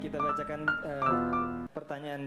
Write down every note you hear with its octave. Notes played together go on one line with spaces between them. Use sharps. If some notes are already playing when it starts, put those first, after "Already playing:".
Already playing: F2 C3 G#3
D6
E6
F6
D6
E2 B2 B3 F4 E6
D6